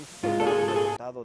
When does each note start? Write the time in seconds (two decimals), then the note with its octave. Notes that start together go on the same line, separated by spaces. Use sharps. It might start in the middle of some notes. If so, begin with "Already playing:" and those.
0.23 G#2 G#3 F4
0.40 A4
0.47 G#4
0.68 A4
0.76 G#4